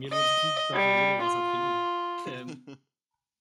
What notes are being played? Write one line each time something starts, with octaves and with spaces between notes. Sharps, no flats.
D#5
G3
F4